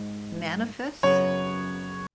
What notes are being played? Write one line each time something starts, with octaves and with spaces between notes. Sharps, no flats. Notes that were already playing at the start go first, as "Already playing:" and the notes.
Already playing: G#2 G#3
F#2 C#3 F#3 B3 C#5